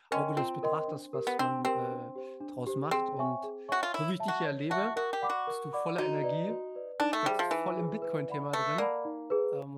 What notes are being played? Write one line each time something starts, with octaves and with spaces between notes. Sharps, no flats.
C#4 A#4 D#5 G5 C6
C4 F4
A#4 D#5 G5 C6
D4
G4 A#4
B3
C4 D4
C4 G4 A#4
D4
G4 C5
D4
G4 C5
C4 G#4
C#5 E5 G#5 C#6
G#4
F#4 C#5 E5 G#5 C#6
F4
E4 C#5
E5 A5
F#4
C#5
F#4 E5 A5
F#4 A#4
G4
D5 F#5 B5 D6
F#4
A#4
D5 F#5 B5 D6
D#4 F#4
B4 D5
F#4
B4 D5
D4 D#4
A3
G3 G#4 C5 E5
F3
E3 D#4
G#4 C5 E5
B4
D5 F#5 B5
A3 B4
A#3 D5 F#5 B5
D#4
G#4 B4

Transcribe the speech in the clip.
Auge des Betrachters, was man äh, draus macht. Und so wie ich dich hier erlebe, bist du voller Energie, steckst voll im Bitcoin-Thema drin ähm,